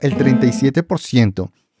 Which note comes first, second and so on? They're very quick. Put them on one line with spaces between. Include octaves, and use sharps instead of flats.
G#3 B3 C5 A3